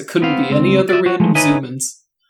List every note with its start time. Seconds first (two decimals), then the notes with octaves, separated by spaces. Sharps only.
0.22 B3 C4 F5
0.50 C#2 C4
0.89 D5 E5
1.06 F#4 C#5
1.20 F3 G#3 A3
1.35 D#4 B4 C#5 D#5 E5 G#5